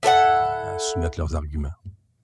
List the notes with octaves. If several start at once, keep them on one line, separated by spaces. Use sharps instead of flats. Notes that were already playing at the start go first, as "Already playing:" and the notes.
E4 A4 B4 F#5